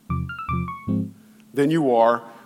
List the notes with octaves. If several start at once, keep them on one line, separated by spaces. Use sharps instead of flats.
E2 C3 F3 D6
F6
E6
E2 C3 F3 D6
C#6
G#2 F3 G#3 C4